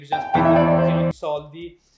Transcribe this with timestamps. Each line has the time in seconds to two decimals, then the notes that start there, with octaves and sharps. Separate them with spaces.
0.12 G5
0.34 E2 E3 G5
0.45 E5
0.56 D5
0.67 D5
0.78 C5